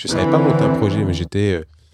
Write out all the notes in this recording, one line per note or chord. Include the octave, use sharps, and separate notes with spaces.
D3 E3 C4